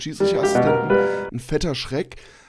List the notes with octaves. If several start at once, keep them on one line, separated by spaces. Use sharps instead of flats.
G3
G4
B2
A#4
G3 B4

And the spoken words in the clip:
Schiedsrichterassistenten ein fetter Schreck.